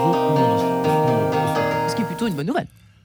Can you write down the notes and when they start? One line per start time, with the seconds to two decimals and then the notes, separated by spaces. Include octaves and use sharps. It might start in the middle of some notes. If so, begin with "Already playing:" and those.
Already playing: A#3 C4
0.13 C3 D#4
0.36 F3 A#3
0.60 C3
0.84 D#3 A#3
1.08 C3
1.32 D#3 A#3
1.55 A#2 G#4
1.71 A#4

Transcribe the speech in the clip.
eux ou en institution euh, de santé. Ce qui est plutôt une bonne nouvelle.